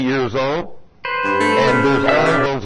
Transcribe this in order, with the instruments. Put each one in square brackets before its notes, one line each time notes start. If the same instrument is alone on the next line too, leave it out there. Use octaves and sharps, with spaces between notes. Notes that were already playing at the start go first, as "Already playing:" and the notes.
[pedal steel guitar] B4 C5
[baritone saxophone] G2
A3
C#3
[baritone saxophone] B2 [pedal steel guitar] E5 E6
[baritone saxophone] C#3 [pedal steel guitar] C#5 D5 D6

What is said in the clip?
years old, and there's all those